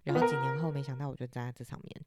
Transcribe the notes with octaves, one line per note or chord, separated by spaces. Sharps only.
F4
B3
A#4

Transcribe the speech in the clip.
然后几年后，没想到我就站在这上面。